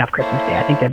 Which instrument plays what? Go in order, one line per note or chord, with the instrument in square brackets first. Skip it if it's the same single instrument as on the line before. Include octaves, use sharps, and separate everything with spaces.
[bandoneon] A#3 E4 A4 C5 C#5